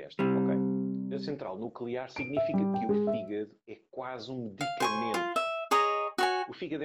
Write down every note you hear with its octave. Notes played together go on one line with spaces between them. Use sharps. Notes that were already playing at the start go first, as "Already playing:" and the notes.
C3 G3
D7
E5
G3
G5
G#3
E5
F5
C5 G#5 C#6
F4
E5
G#4 C#5 D#5 A#5
F#4 C#5 G#5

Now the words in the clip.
esta. Ok. A central nuclear significa que o fígado é quase um medicamento. O fígado